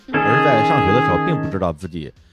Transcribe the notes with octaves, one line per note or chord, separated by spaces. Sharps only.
D#3 C#4 G#4 A4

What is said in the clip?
而是在上学的时候并不知道自己